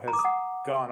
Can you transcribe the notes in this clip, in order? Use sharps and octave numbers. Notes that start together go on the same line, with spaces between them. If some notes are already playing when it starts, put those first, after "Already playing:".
A#5
D6
D#6
F#5